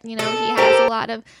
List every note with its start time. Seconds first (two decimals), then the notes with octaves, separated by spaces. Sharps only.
0.19 A4
0.57 G4 A4 A#4 C5